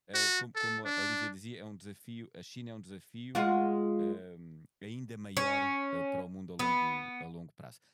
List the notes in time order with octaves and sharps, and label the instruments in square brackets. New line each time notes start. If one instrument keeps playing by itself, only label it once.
[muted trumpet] F#4
A4
D4
[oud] G#3 F4 F#4
[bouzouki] C#4
B3